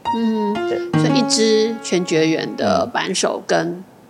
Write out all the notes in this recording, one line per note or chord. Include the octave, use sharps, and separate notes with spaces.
A#5
F4
D#3
C#4